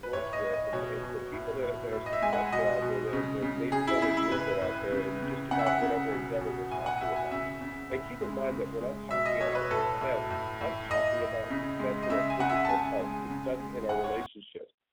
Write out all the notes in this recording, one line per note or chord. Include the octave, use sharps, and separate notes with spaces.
B4
A2 C#5
D#5
A2
D#5
B2 C#5
B2
A2
A2
A2
D#5
E5
G#3 G#5
F#5
B2 D#5
B2
C#3
C#3
C#3 G#4
E4
C#3 E4
E4
A2 B4
A2
C#3
C#3
C#3 F#5
E5
F#5
C#3
B2
B2
A2 G#5
F#5
A2 E5
G#5
C#3 E5
C#3
A2
G#3
C#3
G#3
B2 E5
D#5
B2 C#5
B4
A2 A4
A2
A2
A2
A2 D#5
A2
C#3
G#3
D#5
C#3 E5
G#5
C#3 F#5
E5
A5
C#3 G#5
G#3
C#3
G#3
A2 F#5
C#5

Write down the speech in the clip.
worked with, and, and for people that, that are successful out there that have, have made forward movement out there, and just about whatever endeavor we're talking about. And keep in mind that when I'm talking about success, I'm talking about success in our physical health, success in our relationships,